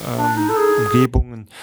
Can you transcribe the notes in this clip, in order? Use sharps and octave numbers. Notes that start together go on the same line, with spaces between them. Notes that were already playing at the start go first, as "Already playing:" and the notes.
D4
D#4
A4
G#4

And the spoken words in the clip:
Ähm, Umgebungen